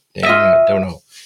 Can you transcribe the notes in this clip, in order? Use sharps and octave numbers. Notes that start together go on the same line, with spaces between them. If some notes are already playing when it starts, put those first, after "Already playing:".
F4 D#5 E5